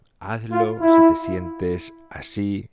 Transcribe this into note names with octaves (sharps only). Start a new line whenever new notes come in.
F4
E4